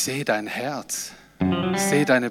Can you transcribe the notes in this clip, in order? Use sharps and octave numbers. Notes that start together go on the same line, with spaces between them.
F#2
F3
F#3
G3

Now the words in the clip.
sehe dein Herz. Ich sehe deine